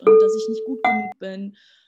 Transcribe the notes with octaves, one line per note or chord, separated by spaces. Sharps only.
A4
F#5